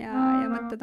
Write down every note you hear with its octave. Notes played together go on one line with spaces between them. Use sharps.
C4
A#3